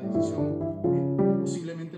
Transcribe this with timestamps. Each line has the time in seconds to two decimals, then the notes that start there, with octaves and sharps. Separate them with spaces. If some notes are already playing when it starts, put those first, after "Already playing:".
Already playing: A2 G3
0.15 G2 E3 E4
0.38 D3 D4
0.49 E3
0.60 E3 E4
0.84 C#3 F3 F4
1.18 F3 G3 G4